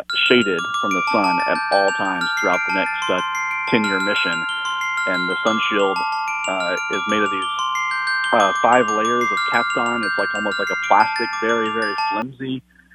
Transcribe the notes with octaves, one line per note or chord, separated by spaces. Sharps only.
F6
F6
F7
D6
D6
D7
A5
A5
A6
G6
G6
F7
F7
F6
C7
D7
A5
A6
C6
C6
C7
D7
A5
F6
F6
F6
F7
G7
C6
C7
F6
F6
G7
D6
D6
F7
A5
A5
D7
F7
F6
D7
D6
D6
F7
G7
C6
C7
G6
G6
G7
D6
D6
F7
D6
D6
C7
F6
F6
F7
F7
G6
G6
F7
F6
C7
D7
A5
A6
D6
D6
F7
A6
A5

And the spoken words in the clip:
shaded from the sun at all times throughout the next uh, 10-year mission. And the sun shield uh, is made of these uh, five layers of Kapton. It's like almost like a plastic, very very flimsy